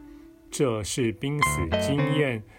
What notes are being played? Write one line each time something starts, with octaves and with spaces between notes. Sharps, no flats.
D2 C6
F#2 A3 D#5
C#3 C4